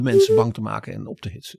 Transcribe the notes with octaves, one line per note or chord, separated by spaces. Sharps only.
G4
A4